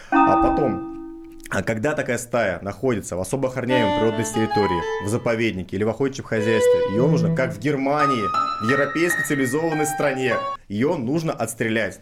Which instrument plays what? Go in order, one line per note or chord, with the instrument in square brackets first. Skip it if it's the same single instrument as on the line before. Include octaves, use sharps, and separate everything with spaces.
[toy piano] C#4 E4 A#5 D#6
[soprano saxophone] D4
A3
G#4
G#5
B5
A4
[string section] B4
E3
[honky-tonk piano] D#6
E6
A#6
A#6
G5
C#5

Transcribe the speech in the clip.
А потом, а когда такая стая находится в особо охраняемой природной территории, в заповеднике или в охотничьем хозяйстве, ее нужно, как в Германии, в европейской цивилизованной стране, ее нужно отстрелять.